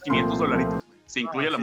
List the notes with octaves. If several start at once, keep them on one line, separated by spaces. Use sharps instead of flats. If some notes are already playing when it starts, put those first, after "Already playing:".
C2 A#2 F3 A3 C4 C6
C2 A#2 F3 A3 C4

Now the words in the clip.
500 dolaritos, güey, si incluye Ah, la sí.